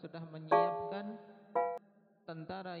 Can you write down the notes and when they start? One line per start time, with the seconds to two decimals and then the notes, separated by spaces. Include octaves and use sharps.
0.51 G#4 D5 F5 A5 C#6
1.55 B4 F5 G#5 B5